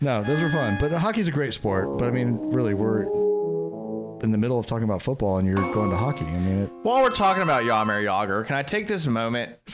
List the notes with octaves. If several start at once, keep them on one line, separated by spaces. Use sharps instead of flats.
D4 G#5
C#2
G2
D#4
G3
G#4
E3
A2
C4 F4 C#6
C6 E6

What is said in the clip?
no, those were fun. But hockey's a great sport. But I mean, really, we're in the middle of talking about football, and you're going to hockey. I mean, it, While we're talking about Jaromir Jagr, can I take this moment it's